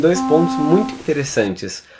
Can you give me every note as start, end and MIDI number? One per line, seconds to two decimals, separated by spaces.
0.15 1.00 60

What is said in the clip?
dois pontos muito interessantes.